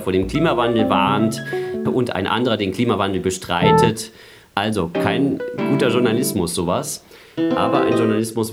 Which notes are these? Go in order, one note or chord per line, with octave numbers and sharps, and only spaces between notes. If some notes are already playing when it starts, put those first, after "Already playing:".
A#1
E5
F4
D5
C4
G3
C#3
E5
G#6
F#4
A3
E1 A4
F3 C#4 D#4 G4 C#5 D#5
B4
D3 G3 A3 A#3 E4
E3
C4
G4
D#5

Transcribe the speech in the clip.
vor dem Klimawandel warnt und ein anderer den Klimawandel bestreitet. Also kein guter Journalismus sowas, aber ein Journalismus,